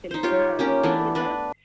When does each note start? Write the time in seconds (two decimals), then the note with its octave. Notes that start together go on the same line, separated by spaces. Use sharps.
0.11 D#4 C5
0.23 F4 G4 C#5
0.59 A#3 C#4 G4
0.83 E3 A3 B3 D4
1.15 D4 B4